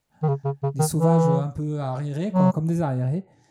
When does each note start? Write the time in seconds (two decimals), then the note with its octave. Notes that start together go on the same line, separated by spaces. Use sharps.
0.23 D#3
0.29 C#3
0.45 C#3
0.63 C#3
0.79 D#3
0.97 E3
2.33 F#3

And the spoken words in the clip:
des sauvages un peu arriérés, quoi, comme des arriérés.